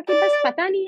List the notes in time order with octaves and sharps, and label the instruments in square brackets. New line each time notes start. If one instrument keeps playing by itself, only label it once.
[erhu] D5